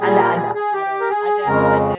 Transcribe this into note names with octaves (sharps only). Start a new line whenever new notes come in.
A#2 G3 G#4
A#4
G#4
G#4
G4
A#4
G#4
F2 C#3 G#3 A#4